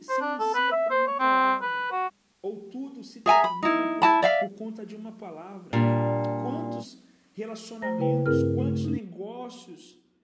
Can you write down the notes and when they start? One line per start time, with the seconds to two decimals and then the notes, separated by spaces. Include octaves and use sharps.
0.09 C5
0.21 D4
0.39 A4
0.54 B4
0.72 E5
0.90 C5
1.07 C#5
1.19 C4
1.62 B4
1.91 F#4
3.26 G#4 E5 G#5 A#5
3.44 B5
3.63 D#4 E4
4.02 E4 A5 B5
4.22 D5 E5 F5
5.73 A#2 G3 D4
7.82 A3 C5 A#5 A#6
7.99 C#3 E4 B4 G5
8.26 G2 C4 E4 G#4 A#4 F6
8.55 C#3 A3
8.84 C#4 D#4